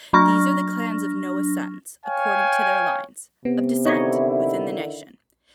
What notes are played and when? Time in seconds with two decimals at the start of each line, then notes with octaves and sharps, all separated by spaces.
0.13 F#3 D4 C#6 F6 A#6
2.06 C#5 F5 G5 G#5
3.45 C3 B3
3.85 D3 D#3 D#4 E4 C#5 D#5